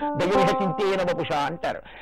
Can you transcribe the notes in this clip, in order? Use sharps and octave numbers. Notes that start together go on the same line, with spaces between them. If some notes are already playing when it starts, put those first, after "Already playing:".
Already playing: D4
C4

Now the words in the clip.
దైవమిహ చింతేన వపుష అంటారు.